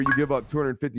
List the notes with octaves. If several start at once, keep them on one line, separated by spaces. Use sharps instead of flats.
C#6 F#6 G#6